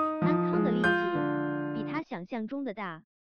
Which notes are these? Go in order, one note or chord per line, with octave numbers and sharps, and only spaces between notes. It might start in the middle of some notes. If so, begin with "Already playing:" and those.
Already playing: D#4 D#6
F3
G#3
F4 G6
D3